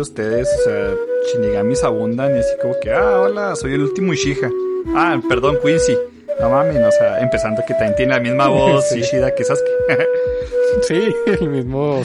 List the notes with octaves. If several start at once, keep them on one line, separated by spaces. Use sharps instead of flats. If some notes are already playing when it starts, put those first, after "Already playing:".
D5
D5
B4
A#4
B4
C#5
C#5
C#5
B4
A#4
F#4
G4
F#4
G4
F#4
G4
F#4
G4
F#4
E4
E4
F#4
G4
B4
B4
D5
C#5
D5
E5
E5
E5
D5
D5
C#5
D5
C#5
B4
B4
A#4